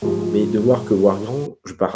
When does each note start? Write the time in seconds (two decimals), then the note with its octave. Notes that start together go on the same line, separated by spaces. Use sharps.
0.02 G#2 F3 G#3